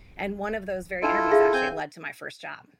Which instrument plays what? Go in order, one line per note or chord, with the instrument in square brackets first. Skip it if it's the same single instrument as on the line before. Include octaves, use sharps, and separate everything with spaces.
[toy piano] D4 D#5 [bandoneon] E4 F4 A4
[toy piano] G#4 E5 F5
[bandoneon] C4 G#5 G6